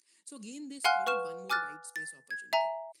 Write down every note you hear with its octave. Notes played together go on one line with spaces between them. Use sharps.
F5 F#5 G#5 C6 F6 F#6
B4 C#6 F6 E7
G#5 D6 F6 F#6 A6
A6
G#6
E5 G#5 A#5